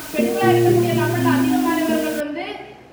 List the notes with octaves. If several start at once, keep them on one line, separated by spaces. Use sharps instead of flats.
A#3
A#2
G3
A#2
C4
D#4
D#4
A#3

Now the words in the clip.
பெண்களா இருக்கக்கூடிய நம்மள அதிகமானவர்கள் வந்து